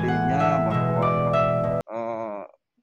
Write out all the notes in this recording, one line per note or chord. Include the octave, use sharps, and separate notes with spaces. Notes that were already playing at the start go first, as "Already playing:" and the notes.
Already playing: A2 E3 G#3 G#5
F#5
E5
B2 G#3 E5
D5
E5
B2